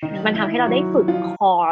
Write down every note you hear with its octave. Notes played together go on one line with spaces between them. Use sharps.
D#3 D#4
E3 E4
F#3 F#4
F3 F4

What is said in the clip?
มันทำให้เราได้ฝึกคอ